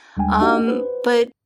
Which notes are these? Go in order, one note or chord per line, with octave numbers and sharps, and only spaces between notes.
D#2 G3 G#3 D4 G5 G#5
D4 D#4 F#4 G4 D#5 F#5
B4 C5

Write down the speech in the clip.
um, but